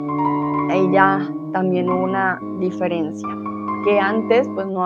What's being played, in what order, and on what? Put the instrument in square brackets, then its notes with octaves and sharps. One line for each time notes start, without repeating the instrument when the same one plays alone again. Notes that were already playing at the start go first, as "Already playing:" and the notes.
Already playing: [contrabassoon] D3 [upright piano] C#6
[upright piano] C6
A#5
B5
C6
C6
C#6
[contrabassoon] D#3
D#3
D3
B2
[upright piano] C6
[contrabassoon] C3 [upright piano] C#6
[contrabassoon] B2
G#2
G#2
[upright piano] D6
C#6
C6
C#6
[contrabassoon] G#2 [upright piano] C6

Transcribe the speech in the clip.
Ahí ya también hubo una diferencia, que antes pues no